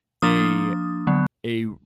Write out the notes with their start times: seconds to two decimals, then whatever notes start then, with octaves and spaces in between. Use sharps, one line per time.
0.22 F3 A#3 D4 D#6
1.07 D3 F#3 B3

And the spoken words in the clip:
a a